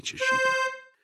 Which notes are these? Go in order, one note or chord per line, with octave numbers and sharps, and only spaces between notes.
C5 G6